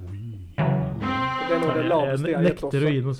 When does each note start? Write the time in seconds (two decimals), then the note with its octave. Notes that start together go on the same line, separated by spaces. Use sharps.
0.58 C#3 E3 F#3
1.02 C4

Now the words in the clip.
Og det er noe av det laveste jeg jeg har gitt nekter å gi noe